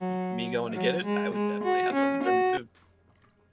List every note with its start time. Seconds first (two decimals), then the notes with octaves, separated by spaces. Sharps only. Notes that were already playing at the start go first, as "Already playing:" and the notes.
Already playing: F#3
0.75 F#3
1.04 G#3
1.33 G#3
1.64 F#4
1.93 C#4
2.24 F#4